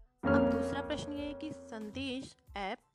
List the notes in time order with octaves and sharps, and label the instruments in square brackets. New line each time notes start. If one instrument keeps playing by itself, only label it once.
[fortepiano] F2 A#3 C#4 F6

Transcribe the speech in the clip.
अब दूसरा प्रश्न ये है कि संदेश ऐप